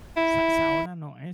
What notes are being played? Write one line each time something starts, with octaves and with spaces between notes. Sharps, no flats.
E4